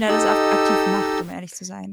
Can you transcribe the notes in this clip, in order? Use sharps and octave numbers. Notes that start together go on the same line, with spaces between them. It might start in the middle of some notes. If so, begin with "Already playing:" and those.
D#4 G4 A4 D#5 E6